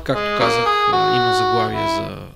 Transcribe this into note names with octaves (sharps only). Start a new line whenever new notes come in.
G#3
C#3 F#3 A#3
G#4
F#4
E4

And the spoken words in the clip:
както казах, има заглавие за